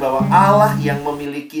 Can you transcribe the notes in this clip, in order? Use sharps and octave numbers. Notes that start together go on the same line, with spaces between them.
C#3 G3 G#3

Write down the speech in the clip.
bahwa Allah yang memiliki